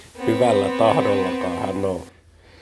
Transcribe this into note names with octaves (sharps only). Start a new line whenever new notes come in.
B3 C4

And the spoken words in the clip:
hyvällä tahdollakaan. Hän on